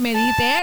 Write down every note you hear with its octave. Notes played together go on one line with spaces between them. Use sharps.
A5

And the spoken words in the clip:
me dijiste